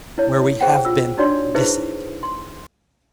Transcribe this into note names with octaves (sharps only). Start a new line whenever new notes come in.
E4 C#5
G#4 C5 F#5 G5
F4 E6
D4 D#4 F#4 C#5 D5 C6
D#4 E4 G#4 B4 C5 E5
C6